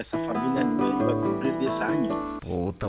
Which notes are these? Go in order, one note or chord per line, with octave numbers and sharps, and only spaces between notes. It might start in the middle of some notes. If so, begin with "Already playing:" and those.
E3
B3 E4
D3
G3 B3
A2
E3 G3
E3
A3 E4
E3
A3 D4